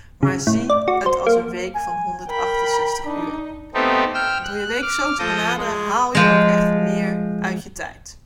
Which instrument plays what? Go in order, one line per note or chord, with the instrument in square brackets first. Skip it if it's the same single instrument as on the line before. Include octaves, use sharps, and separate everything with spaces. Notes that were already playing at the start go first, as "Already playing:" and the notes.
[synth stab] C#3
A2
D5
F#4
C5
A#3
[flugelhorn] G#5
[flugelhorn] A#4 [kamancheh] G5 B5
[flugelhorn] D4 [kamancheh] D#4
[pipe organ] A3 B3 C4 D#4 G4 A4
G5 E6 F6
F#6
D6 F6
F3 A4 D#6 G6 A#6
G#3
[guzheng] F3 G#3